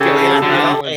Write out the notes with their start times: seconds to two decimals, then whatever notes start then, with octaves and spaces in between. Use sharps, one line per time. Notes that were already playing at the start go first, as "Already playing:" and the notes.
Already playing: C#3 G4 A4
0.42 D3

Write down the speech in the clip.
que nadie se diera cuenta.